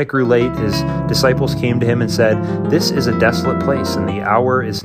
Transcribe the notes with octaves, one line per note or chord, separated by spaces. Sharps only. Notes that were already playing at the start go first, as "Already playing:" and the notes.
C#5
F3 E4 E5
C#2 E4 E5
C#2 C#4 C#5
C#3 E3 E4
E3 F3 E4
C#2
C#2
C#3
G#2
G#2
F3
F3
G#2
G#2 F3 F4
F3 G3 G4
F3 G#3 G#4
G3 A#3 A#4
F2 E4 E5
F2 E4 E5
E3 F4 F5
G3 E4 E5
F2 C#4 C#5
F2 C4 C5
A#4
E3 G#3 G#4
G3 G4
G#2
G#2
E3